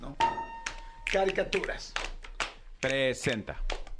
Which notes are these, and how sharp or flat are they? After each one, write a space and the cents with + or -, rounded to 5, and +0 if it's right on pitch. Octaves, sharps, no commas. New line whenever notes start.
A#5 -30